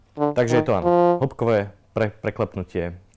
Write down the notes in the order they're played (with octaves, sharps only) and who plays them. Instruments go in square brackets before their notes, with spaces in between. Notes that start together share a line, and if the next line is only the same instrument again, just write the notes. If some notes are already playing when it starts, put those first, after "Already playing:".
[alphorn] D3
D#3
F3